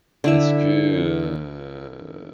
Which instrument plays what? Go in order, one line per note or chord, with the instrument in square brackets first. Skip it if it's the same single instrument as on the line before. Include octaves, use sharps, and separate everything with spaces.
[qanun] D3 E4 E5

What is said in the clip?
parce que euh,